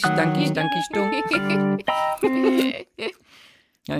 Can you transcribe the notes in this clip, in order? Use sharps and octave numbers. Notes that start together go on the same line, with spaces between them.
D#3 F#3 F#5 D#6 F#6
G#5
A4
D3 G3 D5 F6
D#5 G5 A#5 B5 E6
C4